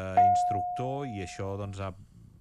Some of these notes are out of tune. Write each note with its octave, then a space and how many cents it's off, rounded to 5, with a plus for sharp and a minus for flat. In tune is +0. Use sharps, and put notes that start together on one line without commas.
F5 +45